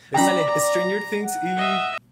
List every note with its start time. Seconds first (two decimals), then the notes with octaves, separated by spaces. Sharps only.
0.14 C#4 D5 G5 A#5 B5
0.47 A#5
1.22 F#5
1.56 D#5 E5